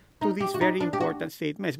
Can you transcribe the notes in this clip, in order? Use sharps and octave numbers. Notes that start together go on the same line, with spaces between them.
D#4
G4
F#4
D#4
D4
G4
F#4